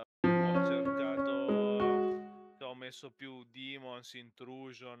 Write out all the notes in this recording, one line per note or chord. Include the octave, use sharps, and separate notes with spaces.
F3
C#4
C#4
C#4
G#3
F#4